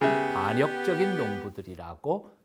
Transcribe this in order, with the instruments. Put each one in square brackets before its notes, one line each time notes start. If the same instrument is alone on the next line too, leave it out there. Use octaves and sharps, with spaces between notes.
[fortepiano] C#3 E5 [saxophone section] B3 G4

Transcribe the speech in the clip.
반역적인 농부들이라고